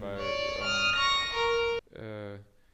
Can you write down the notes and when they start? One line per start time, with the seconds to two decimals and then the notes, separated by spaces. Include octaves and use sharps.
0.18 C#5 D5
0.64 D#6 F6
0.96 C#6 A#6
1.34 A#4